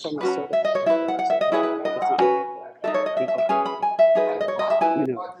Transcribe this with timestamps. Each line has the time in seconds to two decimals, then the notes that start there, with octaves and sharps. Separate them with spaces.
0.21 C#4 F#4 B4
0.53 E5
0.65 D#5
0.75 C#5
0.86 E4 E5
0.90 B4
1.08 F#5
1.19 F#5
1.30 E5
1.41 D#5
1.52 E4 G#4 B4 C#5
1.63 B4
1.85 D#5
2.02 F#5
2.18 C#4 F#4 B4 G#5
2.84 D#4 F#4 A4 E5
2.94 C#5
3.06 D#5
3.17 E5
3.28 E5
3.38 E5
3.49 C#4 G#4 B4 G#5
3.66 B5
3.82 G#5
3.99 E5
4.15 D#4 G#4 B4
4.41 D#5
4.48 C#5
4.59 D#5
4.70 E5
4.81 E4 B4 G#5